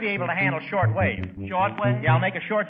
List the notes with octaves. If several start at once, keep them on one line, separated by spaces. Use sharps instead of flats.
B2
C#3
A2
G2
F#2
G2
A2
B2
B2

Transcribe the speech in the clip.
be able to handle short wave. Short wave? Yeah, I'll make a short